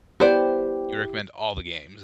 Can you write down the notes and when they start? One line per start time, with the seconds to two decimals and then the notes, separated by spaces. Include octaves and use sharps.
0.20 B3 E4 G4 C5 D5